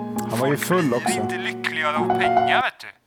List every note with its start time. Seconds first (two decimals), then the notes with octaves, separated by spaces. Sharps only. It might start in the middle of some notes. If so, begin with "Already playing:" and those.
Already playing: A#2 G#3 G#5
0.16 A#2 G#3 G#5
1.06 A#2 F#3 F#5
1.96 A#2 F#3 G#5
2.10 F#5
2.24 F5
2.37 F#5